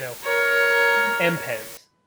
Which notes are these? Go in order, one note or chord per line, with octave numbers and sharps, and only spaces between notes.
A#4 C#5